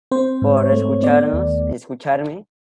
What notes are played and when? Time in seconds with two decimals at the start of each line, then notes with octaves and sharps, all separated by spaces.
0.11 C4 C5
0.42 G#2
0.57 C#5
0.72 A3
1.03 B3 D5
1.33 D#2